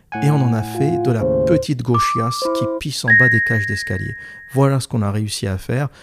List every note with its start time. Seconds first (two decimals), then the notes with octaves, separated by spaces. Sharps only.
0.12 A2 F#5 G#5
0.75 F4
1.21 D#2 A2 C#3 C5
1.94 D6
2.42 E4 C5
3.08 G#6 A#6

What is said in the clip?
et on en a fait de la petite gauchiasse qui pisse en bas des cages d'escalier. Voilà ce qu'on a réussi à faire.